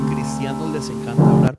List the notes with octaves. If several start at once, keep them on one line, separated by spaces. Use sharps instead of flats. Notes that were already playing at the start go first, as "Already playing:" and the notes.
Already playing: D2 C3 A3
F1 F2 D3